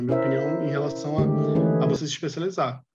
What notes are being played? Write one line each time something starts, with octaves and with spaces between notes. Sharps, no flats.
C#4 E4 A#4 C5 E5
D3 D#3 G#3 A3 G4
E3 A3 C#4 E4 G#4 B4